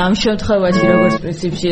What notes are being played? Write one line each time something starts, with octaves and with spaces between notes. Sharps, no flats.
A2 C#5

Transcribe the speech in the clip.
ამ შემთხვევაში როგორც პრინციპში,